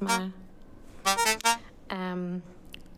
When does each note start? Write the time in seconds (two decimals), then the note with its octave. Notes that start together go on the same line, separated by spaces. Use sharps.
0.09 A#3 A#4
1.06 G3 G4
1.17 A#4
1.25 A3 A4
1.45 A#3 A#4